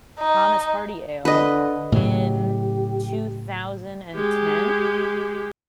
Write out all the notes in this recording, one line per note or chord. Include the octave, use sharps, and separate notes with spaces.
D#4
D3 B4 D#5
A2 C#3 F#3 G4
G#3 G4